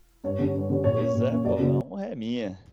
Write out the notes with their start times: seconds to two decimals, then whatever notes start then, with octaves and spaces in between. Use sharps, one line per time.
0.24 G2 C#5
0.39 D3 G3 C#4
0.54 G2
0.70 D3 G3 C#4
0.84 A#2 C#5
0.99 A#3 C#4
1.15 A#2
1.30 A#3 C#4
1.44 F#2 D5
1.59 C#3 F#3 A#3